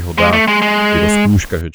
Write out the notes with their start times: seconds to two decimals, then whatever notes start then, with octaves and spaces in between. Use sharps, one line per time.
0.18 G#3
0.33 A3
0.48 G#3
0.62 G#3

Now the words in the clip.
ho dá, je to skúška, že